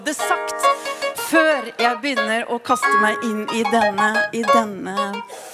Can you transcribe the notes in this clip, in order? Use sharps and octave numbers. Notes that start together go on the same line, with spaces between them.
A#3 D#4 G#4
C#5 F5
C#5
C#5
A#4
C#5
C#5
F5
A#4 D#5
C#5 F5
D#6
C#4 F4 G#4 G#5 C#6
A#5 D#6
G#5 C#6
D#5 G#5
G#5 C#6
D#5 G#5
G#5
C#5 F5
C#5
A#4